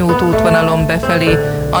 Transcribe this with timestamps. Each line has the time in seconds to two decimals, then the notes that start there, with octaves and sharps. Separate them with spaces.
0.09 B3
0.33 A3
1.03 C4
1.27 D3